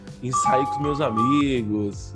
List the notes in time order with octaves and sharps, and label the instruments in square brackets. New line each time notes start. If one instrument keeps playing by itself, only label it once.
[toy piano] D6
G#5
C#6
D6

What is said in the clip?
em sair com os meus amigos.